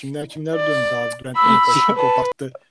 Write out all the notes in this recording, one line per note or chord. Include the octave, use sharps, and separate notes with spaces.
D5
B5 E6
E6
B4 A5